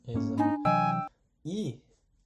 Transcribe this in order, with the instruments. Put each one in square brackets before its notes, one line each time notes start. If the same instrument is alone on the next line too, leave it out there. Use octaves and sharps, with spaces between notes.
[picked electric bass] G#2 A#3 C#4
[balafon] D4 G#5 [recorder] D#4
[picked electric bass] C3 E3 F#3 [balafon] D#5 [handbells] G5 E6 [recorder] G#5